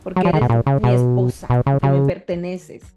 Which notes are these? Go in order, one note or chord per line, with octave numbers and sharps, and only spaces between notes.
F#3
F3
D#3
B2
A#2
C#3
B2
B2
C#3
C#3